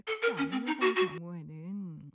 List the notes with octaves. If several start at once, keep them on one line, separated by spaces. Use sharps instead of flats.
A4
A#4
C#4
C4
D#4
F#4
F#4